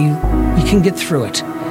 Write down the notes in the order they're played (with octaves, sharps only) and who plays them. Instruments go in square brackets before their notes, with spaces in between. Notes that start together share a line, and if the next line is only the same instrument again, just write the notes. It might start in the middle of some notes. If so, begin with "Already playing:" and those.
[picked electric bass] G#1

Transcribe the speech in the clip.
we can get through it.